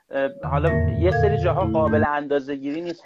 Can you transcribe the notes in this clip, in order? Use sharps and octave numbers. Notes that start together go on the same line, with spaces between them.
C#5
E2 D3 D#3
F2 A2 A#3 A#4 E5 A#6
A#2 D3 A4 A#4 F5 G#6
A3 E4
G2 A3 G6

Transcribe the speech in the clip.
حالا یه سری جاها قابل اندازه گیری نیست.